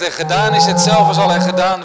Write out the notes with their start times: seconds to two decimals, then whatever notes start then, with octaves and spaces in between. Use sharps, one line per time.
0.20 D#3
0.34 D3
0.48 E3
0.62 F3
0.76 F3
0.84 D#3
0.89 E3
1.04 D#3
1.14 E3
1.24 F3
1.34 F#3
1.45 F#3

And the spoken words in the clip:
er gedaan is, hetzelfde zal er gedaan